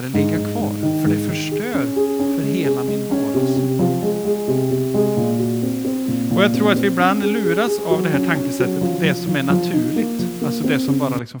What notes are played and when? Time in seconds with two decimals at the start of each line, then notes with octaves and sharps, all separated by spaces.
0.14 G#2
0.37 G#2
0.60 G#2
0.83 D#3
1.05 G#2
1.28 D#3
1.51 G#4
1.74 C#4
1.96 G#4
2.19 C#4
2.43 G#3
2.65 G#4
2.88 G#3
3.11 C#4
3.34 C3
3.56 C3
3.79 F3
4.02 G#3
4.25 G#3
4.48 C3
4.70 C3
4.94 G#3
5.17 A#2
5.39 F#4
5.63 C4
5.85 C4
6.08 A#2
6.31 A#2
6.54 C4
6.76 C4
7.00 C#4
7.22 G#4
7.45 G#4
7.67 G#4
7.91 F#3
8.13 C#4
8.35 C#4
8.59 F#3
8.81 F3
9.04 F3
9.27 F3
9.50 F3
9.73 D#4
9.96 A#3
10.19 F3
10.41 A#3
10.64 C4
10.87 C#3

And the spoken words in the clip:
det ligga kvar, för det förstör för hela min varelse. Och Jag tror att vi ibland luras av det här tankesättet, det som är naturligt, alltså det som bara liksom